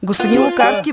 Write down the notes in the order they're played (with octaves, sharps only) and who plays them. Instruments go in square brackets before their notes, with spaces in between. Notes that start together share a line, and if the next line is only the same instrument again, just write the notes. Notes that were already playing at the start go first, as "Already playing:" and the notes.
[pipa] B3 [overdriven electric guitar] F4
[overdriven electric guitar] D5 [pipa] G#5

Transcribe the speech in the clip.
Господин властта Лукарски